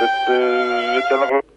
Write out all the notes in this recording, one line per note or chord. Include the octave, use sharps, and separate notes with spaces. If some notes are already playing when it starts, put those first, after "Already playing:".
Already playing: G5
F5